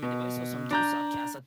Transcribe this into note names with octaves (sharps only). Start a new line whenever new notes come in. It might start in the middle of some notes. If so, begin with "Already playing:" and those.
B2
D4 A#5 G6